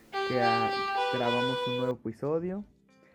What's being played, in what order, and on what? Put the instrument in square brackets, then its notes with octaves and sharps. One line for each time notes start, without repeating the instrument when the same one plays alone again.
[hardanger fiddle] G4
G4
G4
B4
B4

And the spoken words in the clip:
que ah, grabamos un nuevo episodio.